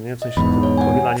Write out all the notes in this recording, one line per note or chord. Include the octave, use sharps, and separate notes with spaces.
D#5
E2 G#2 B5
C#5
F#5 G#5